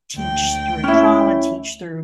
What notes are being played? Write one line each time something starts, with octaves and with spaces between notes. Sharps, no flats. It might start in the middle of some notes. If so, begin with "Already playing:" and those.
D2 G5
C#4 E4